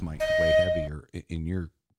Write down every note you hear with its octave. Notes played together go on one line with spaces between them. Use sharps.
D#5